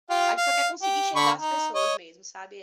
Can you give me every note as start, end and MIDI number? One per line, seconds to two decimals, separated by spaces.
0.10 0.32 65
0.10 0.32 67
0.10 0.32 77
0.37 0.68 77
0.82 1.11 67
1.16 1.30 50
1.16 1.30 83
1.16 1.30 85
1.39 1.68 63
1.75 1.95 73
1.75 1.95 75